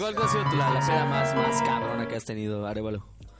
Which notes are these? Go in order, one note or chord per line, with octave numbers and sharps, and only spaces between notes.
D6
C#3 C#6
C#3 B5
C#3 A#5
A#3 G5
A#3 E5
A#3 B5
A#5
B5
A#3
C#4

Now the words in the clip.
¿Cuál ha sido tu- la, la peda más, más cabrona que has tenido, Arevalo?